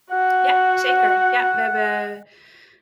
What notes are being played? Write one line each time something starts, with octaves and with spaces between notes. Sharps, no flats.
F#4 F#5